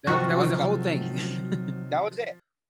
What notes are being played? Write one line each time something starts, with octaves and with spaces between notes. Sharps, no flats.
C3 D#3 F3 F#3 F#4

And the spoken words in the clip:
That, that was One the com- whole thing. That was it.